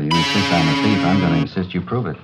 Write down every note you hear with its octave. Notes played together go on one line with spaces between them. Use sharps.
C#3 B5